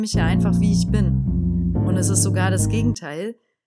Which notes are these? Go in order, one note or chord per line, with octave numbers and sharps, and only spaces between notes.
A#1 F2 A#2 C#3
C2
B1 F2
G#2 B2 D3 F3
G#1 D#3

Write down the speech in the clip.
mich ja einfach, wie ich bin. Und es ist sogar das Gegenteil.